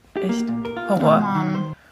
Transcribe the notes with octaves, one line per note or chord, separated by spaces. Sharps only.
G4
A#3
A#2
A#4
F4
D#2
B2
D#3
C5